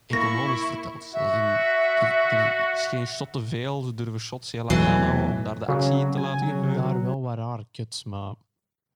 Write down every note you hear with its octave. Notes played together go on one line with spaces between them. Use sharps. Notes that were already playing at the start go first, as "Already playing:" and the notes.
A#3 E4 C#6 A#6
F#4 E5
E2 B2 E3 F#3 A3
C#3 F#3
G#5
F#3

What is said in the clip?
economisch verteld is. Als in, er, er is geen shot te veel, ze durven shots heel lang aanhouden om daar de actie in te laten gebeuren. daar wel wat raar cuts, maar...